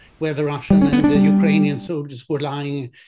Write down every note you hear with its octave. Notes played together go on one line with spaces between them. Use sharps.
G3
C#4
B3
D4
G3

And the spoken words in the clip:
where the Russian and the Ukrainian soldiers were lying